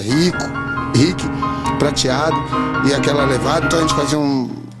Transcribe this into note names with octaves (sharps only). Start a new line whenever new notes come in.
F1 G#6 C7
D#2 C#3 F6 G#6
F1 C#6 F6
F6
D#2 C#3 C6 D#6
F1
D#2 C#3
F1 C6 D#6
D#2 C#3 A#5 C#6
C2
C3 D#3
C2 A#5 C#6
C3 D#3 C6 D#6
C2 C#6 F6
C3 D#3
C2 C#6 F6
C3 D#3
C#2 F6
D#6
C#3 C#6
C6 D#6